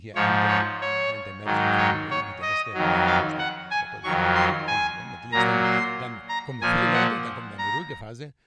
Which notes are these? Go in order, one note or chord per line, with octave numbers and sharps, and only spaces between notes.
G#2 F3 C#5
C#5
C#5
G#2 D#3 F#3
C#5
C#5
D#5
F2 D#3 F#3
F5
F#5
G#5
F2 D#3 F#3 C#6
C6
G#5
A#2 F#3 A#5
C6
A#5
A#2 F3 G#5
F#5
A#5